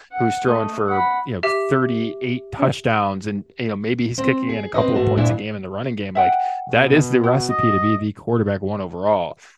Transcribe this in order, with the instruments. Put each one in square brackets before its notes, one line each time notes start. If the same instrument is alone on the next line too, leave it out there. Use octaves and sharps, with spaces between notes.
[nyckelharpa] F#5
A3 D#5
F#5 B5
[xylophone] G4 E5
[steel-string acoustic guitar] C4
G#4
C4 B4 D#5
G#2 A3 F#4
D2 G2 A#2 D4 E4 G#5
[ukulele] E5 F#5 G5
[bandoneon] B2
[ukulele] F#4
[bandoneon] D#5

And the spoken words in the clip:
who's throwing for, you know, 38 touchdowns yeah. and, you know, maybe he's kicking in a couple of points a game in the running game. Like that is the recipe to be the quarterback one overall.